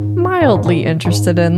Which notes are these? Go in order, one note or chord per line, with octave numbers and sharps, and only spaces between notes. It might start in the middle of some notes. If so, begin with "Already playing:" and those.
Already playing: G#2
G#2
A#2
G#2
A#2
G#2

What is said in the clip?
mildly interested in.